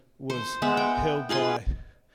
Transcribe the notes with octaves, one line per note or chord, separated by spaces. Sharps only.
C5
G#3 B3 E5
G5
F4 G#4 B4 C6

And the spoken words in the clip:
was held by